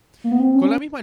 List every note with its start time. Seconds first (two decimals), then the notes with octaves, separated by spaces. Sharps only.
0.24 A#3
0.31 B3
0.40 C4
0.55 C#4